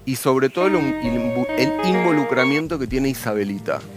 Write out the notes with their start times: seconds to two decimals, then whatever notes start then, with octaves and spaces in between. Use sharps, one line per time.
0.61 D#4
1.05 C#5
1.49 D#4
1.79 G#4
1.93 A#3
2.39 C#6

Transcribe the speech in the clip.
Y sobre todo el, involucramiento que tiene Isabelita,